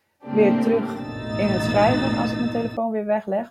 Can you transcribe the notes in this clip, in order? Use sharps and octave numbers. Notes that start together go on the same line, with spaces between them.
A2 C#3 A#3 C4 D4 G4
A1 E2 B2 D#4 E6 A6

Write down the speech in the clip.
weer terug in het schrijven als ik mijn telefoon weer wegleg.